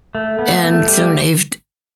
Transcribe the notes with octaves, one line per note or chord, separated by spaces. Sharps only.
A3
B3
A3
G3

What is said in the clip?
En toen heeft,